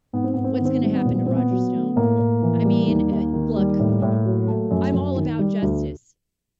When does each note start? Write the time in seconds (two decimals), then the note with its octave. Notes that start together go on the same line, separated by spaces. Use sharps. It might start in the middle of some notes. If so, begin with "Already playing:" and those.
0.13 G#2 B3
0.24 C4
0.34 G#2 B3
0.44 C4
0.54 B3
0.59 D#3
0.65 C4
0.75 B3
0.83 G3 C4
0.95 B3
1.04 A#2 C4
1.16 B3
1.26 A#2 C4
1.36 B3
1.51 F#3
1.74 A3
1.96 A2 A#3
2.19 A2
2.42 E3
2.65 G3
2.87 D#2
3.11 D#2
3.33 D#3
3.56 G3
3.80 A2
4.02 A2
4.25 F#3
4.48 A3
4.71 F#2
4.94 F#2
5.16 D#3
5.39 G3
5.62 D2